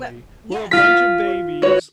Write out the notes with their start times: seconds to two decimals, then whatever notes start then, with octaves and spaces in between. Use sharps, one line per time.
0.71 F4 B6
1.62 F#4 B4 C#5